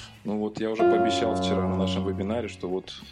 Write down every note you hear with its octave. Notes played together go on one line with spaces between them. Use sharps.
F#2 F4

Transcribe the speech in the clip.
Ну вот я уже пообещал вчера на нашем вебинаре, что вот